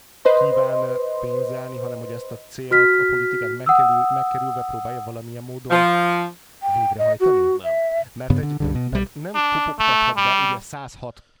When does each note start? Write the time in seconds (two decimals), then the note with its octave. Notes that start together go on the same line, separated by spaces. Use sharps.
0.25 B4 C5 D#5 C6
2.71 F#4 F6 B6
3.66 F#5 D#6 E6
5.71 F3
6.62 G5
6.99 D#5
7.20 F#4
7.63 E5
8.30 G2 C#3 B3
8.43 D3
8.60 C#2 G2 D3
8.75 B2
8.92 B1 G3
9.35 D4
9.79 A3
10.17 G3